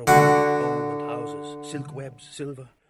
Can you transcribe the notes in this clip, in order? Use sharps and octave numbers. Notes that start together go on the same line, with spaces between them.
D3 F#4